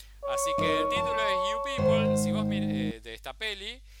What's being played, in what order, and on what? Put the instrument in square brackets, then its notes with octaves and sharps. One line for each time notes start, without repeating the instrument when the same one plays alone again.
[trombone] C#5
[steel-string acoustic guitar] D#4 A#4
A5
G#2 D#3 C5